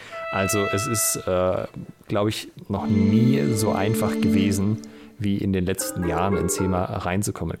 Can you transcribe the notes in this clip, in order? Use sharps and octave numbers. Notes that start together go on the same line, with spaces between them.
E5
A3 D4 A4 C7
C#4 D#4 C5 D#6
D4 F4 G#4 A4
D4 G4 G#4 B4
A#4 B4 A5 A#5